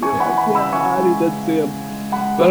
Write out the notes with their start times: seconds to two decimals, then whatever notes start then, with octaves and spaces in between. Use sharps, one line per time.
0.03 E3 G#5 C#6
0.20 F#5 B5
0.26 E3
0.38 F#5 B5
0.49 C#3
0.55 B5 E6
0.73 C#3 G#5 C#6
0.96 G#3
1.19 C#3
1.43 C#3
1.66 C#3
1.89 G#3
2.12 G#3 F#5 B5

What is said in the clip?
you're like, yeah, I didn't see him. But